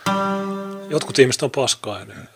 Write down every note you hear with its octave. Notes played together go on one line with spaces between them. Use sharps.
G3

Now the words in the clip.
Jotkut ihmiset on paskaa ja ne,